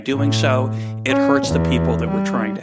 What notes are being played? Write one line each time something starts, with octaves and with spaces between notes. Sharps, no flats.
A2
C#4
E2
G3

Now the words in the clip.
doing so, it hurts the people that we're trying to